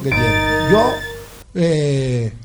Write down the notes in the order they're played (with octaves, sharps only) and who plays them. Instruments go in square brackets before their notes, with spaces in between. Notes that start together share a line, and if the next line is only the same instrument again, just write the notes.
[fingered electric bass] G1 [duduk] D#4 [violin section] A#4 A6 [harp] D7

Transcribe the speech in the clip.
que quiere. Yo eh,